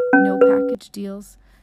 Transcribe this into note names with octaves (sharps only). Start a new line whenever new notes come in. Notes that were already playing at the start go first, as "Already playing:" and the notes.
Already playing: B4
C#4
B4